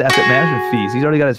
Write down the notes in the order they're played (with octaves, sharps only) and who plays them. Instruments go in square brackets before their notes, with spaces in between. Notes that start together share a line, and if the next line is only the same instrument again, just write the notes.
[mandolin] F#4 G#4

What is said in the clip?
asset management fees. He's already got his